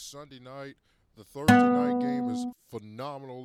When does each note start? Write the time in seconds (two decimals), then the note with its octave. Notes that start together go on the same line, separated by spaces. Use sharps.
1.48 B3